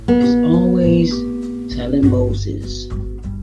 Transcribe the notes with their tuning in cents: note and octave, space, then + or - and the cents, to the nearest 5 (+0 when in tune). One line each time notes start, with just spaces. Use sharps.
B3 -30